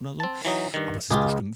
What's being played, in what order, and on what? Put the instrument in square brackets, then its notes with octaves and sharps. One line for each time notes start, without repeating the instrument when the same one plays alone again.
[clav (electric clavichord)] C4 A5
E3 F#3 D#4
G2 D#3
[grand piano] C#2 G#3 [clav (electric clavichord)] F4 G4 G#4